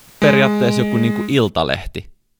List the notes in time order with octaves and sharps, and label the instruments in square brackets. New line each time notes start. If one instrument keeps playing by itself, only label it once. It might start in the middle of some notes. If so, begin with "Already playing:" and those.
[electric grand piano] G#3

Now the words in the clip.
periaatteessa joku niinku iltalehti,